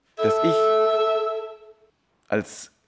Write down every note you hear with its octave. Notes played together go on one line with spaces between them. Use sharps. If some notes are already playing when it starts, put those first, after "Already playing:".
A4 E5